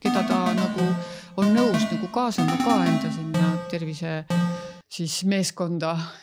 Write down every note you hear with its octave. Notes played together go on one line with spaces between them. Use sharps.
B3
A3
B3
A3
G#3
F3
G#3
G#3
A3
B3
C4
C4
C4
A3
F3
F3